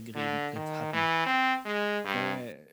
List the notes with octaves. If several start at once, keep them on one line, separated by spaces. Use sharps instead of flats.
D3
D#3
E3
C4
G#3
G2